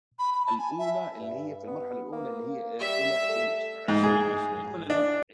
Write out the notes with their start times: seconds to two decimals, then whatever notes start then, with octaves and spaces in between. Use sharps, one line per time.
0.19 B5
0.33 B5
0.46 A5
0.59 G#5
0.78 E5
1.19 G2
1.67 B3
2.12 A#3
2.81 G3 E5
3.29 A3
3.88 G#2
4.03 G#4
4.90 D4